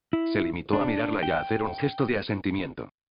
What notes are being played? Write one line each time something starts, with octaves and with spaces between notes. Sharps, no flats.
E4
D4
G5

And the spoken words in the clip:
Se limitó a mirarla y a hacer un gesto de asentimiento.